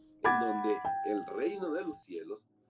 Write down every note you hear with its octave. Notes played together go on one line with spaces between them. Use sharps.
F#5 B5 D6 G#6 A6
G5